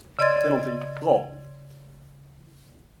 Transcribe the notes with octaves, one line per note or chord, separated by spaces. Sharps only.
C#3 D5 D#5 C6 G#6 A6